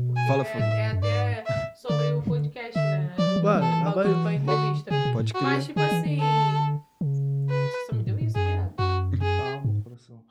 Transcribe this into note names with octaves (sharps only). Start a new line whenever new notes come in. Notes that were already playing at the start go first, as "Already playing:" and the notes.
Already playing: B2
G#5
A2 E5
F#2
G#2 D5
E5
D3 D5
E3
D3
D3 E5
E3 D5
F#3
E3
F#3
E3 A4
E3 F#4
C#3
D3 F#4
C#3 G#4
B2
A2
F#4
D3 G#4
E3
D3
A4
D3
C#3
B4
A2
G#2
A2
F#2 G#4
F#2 F#4
G#4
G#2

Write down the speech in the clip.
Porque Fala, é, é até sobre o podcast, né? Ajuda Mano, na bagulho Bahia- pra entrevista. Pode crer. Mas, tipo assim... Você só me deu isso, viado. Calma, coração.